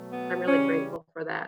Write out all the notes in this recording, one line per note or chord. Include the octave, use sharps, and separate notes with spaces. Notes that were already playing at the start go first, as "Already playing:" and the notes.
Already playing: B2 F#3 A3
B3
C#3 E3 G3 C#4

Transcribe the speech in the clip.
I'm really grateful for that.